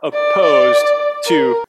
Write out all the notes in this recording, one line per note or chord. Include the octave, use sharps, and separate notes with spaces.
D5
D5
A#4